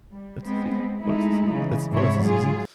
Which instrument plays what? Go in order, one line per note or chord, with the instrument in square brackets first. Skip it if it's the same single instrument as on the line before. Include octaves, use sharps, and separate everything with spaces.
[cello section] G3
G#3 B3 C4
G#3 A3 D#4 E4
C#3 E3
G#2 C3 E4 C#5
F#3 F4 G#4